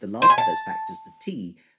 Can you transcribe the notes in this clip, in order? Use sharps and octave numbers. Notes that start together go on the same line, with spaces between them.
C5
G#5
A5